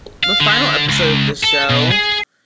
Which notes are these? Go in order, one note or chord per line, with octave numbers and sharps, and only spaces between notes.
F5
D3
C#2
A4
B2
G#4